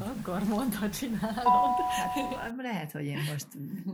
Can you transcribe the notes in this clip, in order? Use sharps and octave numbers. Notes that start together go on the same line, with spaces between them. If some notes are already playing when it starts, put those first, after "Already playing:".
F#5 B5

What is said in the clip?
Akkor mondd, ha csinálod. Hát lehet, hogy én most